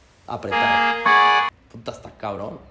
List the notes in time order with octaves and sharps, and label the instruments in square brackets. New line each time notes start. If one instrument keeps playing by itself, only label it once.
[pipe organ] A#3 G#4
[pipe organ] G#4 D5 F#5 [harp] B5 C#6 G#6